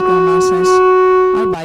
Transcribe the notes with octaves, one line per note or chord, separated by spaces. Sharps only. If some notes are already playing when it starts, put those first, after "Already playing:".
Already playing: F#4
F#4